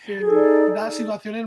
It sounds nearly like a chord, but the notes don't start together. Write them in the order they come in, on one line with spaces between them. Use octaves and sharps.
G#4 A4 D#4 D5